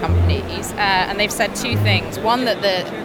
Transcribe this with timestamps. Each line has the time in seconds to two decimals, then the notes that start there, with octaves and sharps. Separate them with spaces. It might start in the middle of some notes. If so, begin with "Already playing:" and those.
0.09 F2
1.72 G#2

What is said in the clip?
companies, uh, and they've said two things. One, that the